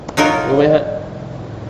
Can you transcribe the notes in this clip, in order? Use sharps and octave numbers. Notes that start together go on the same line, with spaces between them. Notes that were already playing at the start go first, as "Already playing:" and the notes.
F#3 D#4 F4 A#4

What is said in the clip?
รู้ไหมฮะ